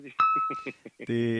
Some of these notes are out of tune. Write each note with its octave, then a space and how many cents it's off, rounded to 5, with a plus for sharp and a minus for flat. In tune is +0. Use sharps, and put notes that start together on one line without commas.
E6 -25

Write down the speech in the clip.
जी ਤੇ